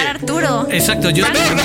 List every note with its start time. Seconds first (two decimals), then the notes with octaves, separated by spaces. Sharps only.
0.22 D3 B3 B4
0.41 D3 C#4 C#5
0.60 D3 D4 D5
0.79 D2 E4 E5
0.98 D3
1.17 D3
1.36 E3